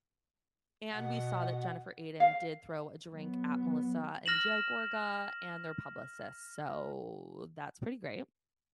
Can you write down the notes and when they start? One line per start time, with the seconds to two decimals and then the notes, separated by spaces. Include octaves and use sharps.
0.93 B2 F#5
2.20 F5
3.12 F#3 B3
4.26 F6 A#6 E7 F#7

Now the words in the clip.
And we saw that Jennifer Aydin did throw a drink at Melissa and Joe Gorga and their publicists. So that's pretty great.